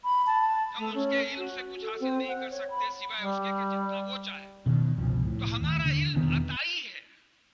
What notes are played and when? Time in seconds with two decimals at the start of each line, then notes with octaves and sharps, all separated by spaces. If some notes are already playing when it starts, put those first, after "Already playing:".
0.04 B5
0.27 A5
0.78 A3
0.95 C#4
1.37 F#4
1.82 A4
2.00 C4
2.28 F#5
2.50 C#5
2.70 B5
3.18 G3
4.66 B2 D#3
4.98 F#1 C2 B2 F3
5.26 A2
5.61 D#2
5.85 D3
6.16 E1 D#3 B3